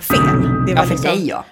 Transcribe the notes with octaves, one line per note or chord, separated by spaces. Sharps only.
F1 B1 D3 D#6 G6 B6